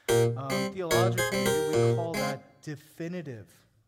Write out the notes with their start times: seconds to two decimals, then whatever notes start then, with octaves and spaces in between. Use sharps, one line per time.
0.09 A#2 G4 A#4
0.50 G3 C4
0.91 A#2 A#4 C#5
1.18 G#4 C5
1.32 G3 C4
1.46 G4 A#4
1.73 A#2
2.14 G#3 C4